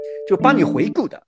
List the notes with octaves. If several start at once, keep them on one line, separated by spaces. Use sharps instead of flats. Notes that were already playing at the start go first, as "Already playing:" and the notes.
Already playing: A4 D5
E3 A3 D4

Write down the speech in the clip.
就帮你回顾的。